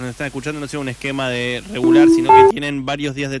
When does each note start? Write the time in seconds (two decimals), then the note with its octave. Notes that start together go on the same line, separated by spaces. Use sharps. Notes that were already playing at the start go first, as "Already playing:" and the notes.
1.84 E4
2.29 G4 A5